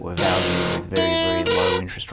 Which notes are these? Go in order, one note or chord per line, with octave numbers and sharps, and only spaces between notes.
F3 D#4
E4
A#4 B4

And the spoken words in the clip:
were valued with very, very low interest